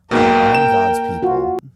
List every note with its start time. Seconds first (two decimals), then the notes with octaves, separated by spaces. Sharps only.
0.11 B1 G#2 B2 A#3 A#4 G5
0.55 E7
1.23 F4 F#4